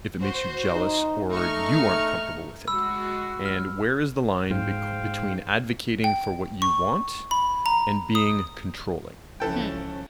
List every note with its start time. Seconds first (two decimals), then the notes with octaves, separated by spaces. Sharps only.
0.21 F#4 C5
0.73 D#4
1.31 A3 D#4 C#6 F6
2.68 G#3 F#4 B5 E6
3.45 F6
4.50 G#2 C5 F5 G5
6.04 G5
6.62 C#6
7.31 B5
7.66 A#5
8.15 D#6
9.40 C#2 E3 F3 C#4 A4 G5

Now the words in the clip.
if it makes you jealous or you aren't comfortable with it? And where is the line bec- between advocating for what you want and being controlling? Hmm.